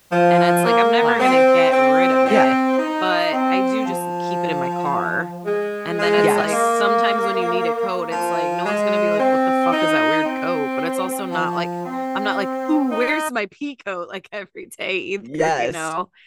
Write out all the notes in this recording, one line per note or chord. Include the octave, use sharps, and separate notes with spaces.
F3
A#3
C4
C4
C4
D#4
C4
F3
G#3
G#3
A#3
F3
G#3
C4
D#4
C4
F3
C4
D#4